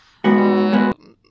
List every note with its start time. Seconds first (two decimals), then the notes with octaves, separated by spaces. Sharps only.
0.24 G#2 G#3 B3 F#4
0.73 G#3 B3 F#4